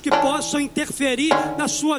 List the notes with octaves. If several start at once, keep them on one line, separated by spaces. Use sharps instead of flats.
E3 C#4 D4
D3 D#3 C#4